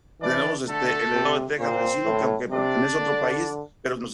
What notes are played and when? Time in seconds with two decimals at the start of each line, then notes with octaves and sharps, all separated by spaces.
0.21 E3 D4 D5
0.67 D3 A3 A4
1.14 C3
1.59 A#2 C4 C5
2.05 A2
2.51 C3 D4 D5
2.97 D3